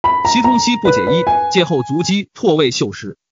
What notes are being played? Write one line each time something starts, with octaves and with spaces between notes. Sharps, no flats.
B5
A#5
A#5
B4
B4
G#5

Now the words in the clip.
西通西不解衣，借后卒击拓位秀实，